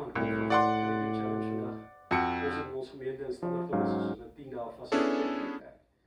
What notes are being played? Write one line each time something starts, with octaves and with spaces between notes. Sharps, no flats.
C2 A2
D5 F#5 C6
F2 F#4 C#7
F3
G#2 F#3 C#4 F5
B3 C#4 D4 E4 G#4 A4